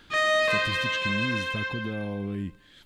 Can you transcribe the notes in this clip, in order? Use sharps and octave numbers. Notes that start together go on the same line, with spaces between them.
D#5
C5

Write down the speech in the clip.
statistički niz, tako da ovaj,